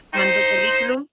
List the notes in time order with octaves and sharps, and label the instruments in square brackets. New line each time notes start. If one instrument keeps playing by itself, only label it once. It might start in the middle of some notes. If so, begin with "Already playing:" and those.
[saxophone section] D#4 C5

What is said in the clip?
mandó currículum